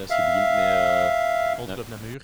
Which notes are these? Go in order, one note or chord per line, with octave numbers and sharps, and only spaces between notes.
E5 F5